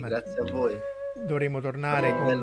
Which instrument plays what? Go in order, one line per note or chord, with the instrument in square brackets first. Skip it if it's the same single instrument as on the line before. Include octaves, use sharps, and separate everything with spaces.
[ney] C#5
[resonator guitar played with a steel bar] D#3 G3 E4 [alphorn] E3 [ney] C5